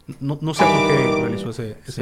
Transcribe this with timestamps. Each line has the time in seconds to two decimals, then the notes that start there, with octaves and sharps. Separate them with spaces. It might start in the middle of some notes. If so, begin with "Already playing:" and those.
0.59 G2 D#3 E3 E4 G#5 B5 D6